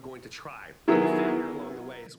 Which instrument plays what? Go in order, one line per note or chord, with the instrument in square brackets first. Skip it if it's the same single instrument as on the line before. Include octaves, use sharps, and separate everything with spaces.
[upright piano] D#3 F#3 B3 E4 G#4